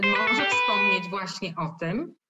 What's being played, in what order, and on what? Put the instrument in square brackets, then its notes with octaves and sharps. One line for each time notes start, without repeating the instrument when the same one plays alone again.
[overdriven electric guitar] C5
B4
A4
G4
B4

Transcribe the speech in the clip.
może wspomnieć właśnie o tym,